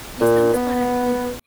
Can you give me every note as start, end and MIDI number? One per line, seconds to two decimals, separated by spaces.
0.20 0.52 46
0.54 1.31 59